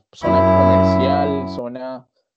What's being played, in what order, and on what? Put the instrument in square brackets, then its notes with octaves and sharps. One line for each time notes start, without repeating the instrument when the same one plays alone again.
[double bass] F#2 E4